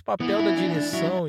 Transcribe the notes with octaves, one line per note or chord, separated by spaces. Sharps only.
E3 B3
E4
D4
D4
F#3 E4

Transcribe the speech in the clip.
papel da direção